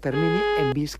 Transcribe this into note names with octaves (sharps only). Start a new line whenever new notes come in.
G#4